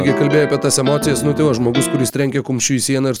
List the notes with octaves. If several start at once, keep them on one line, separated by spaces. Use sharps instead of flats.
F#3 G#3 E4 G4
C#4 G4 A#4 G5
A3
E2 A#2
F3 A#3 E4